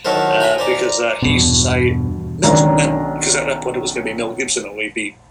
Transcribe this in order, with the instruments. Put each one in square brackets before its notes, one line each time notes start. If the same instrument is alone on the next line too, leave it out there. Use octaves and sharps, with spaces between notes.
[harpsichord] D#3 F#3 E4 A4 A#4 C5
E5 G5 G#5 A#5
C5 D5 A#5
[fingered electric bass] E2 G2 B2
[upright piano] B1 D#3 C#4 D4 A#5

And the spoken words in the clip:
uh, because uh, he used to say Mel because at that point it was going to be Mel Gibson and we'd be